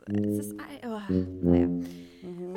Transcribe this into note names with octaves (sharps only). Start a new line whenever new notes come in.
G#2
F#2
F2